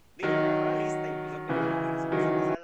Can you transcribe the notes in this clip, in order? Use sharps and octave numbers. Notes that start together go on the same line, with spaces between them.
D#3 F#3
C#3 E3
D#3 F#3